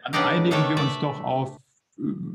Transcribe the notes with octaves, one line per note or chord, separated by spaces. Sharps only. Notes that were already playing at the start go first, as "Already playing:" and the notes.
C#3 G3 B3 D4 D#4 G4
D#3 A3 D4 A4 C#5 E5
A3 D5 E5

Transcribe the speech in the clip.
Dann einigen wir uns doch auf